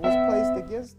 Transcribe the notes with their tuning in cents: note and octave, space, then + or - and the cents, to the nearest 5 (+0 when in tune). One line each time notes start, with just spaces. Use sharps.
B3 +45 E5 +0